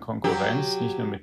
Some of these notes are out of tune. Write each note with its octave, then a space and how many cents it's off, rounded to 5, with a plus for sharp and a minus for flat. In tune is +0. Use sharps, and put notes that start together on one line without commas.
F#3 +0 G4 +0 C#5 +0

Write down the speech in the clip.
Konkurrenz, nicht nur mit